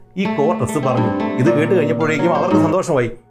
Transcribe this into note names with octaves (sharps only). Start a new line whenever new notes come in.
A3
A3
C4
G2
A3
A#2
F5
F#3
C5
G#2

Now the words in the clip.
ഈ കോർട്ടസ് പറഞ്ഞു. ഇത് കേട്ട് കഴിഞ്ഞപ്പോഴേക്കും അവർക്ക് സന്തോഷമായി.